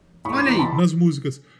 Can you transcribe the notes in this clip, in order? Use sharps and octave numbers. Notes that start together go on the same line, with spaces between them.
A2 B5 C#6
C6 D6
E3 A#5 C6
A5 B5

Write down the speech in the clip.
Olha aí. nas músicas.